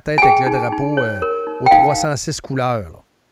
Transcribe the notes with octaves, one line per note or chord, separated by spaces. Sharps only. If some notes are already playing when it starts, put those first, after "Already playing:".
G#5
G#4 G5
D#4
D#4
C#5
A#4
D#4
G5
D#4 F5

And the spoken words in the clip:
tête avec le drapeau euh, aux 306 couleurs.